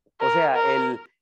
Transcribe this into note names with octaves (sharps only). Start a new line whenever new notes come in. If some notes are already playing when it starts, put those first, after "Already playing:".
A#4
A#4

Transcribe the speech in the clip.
O sea, el,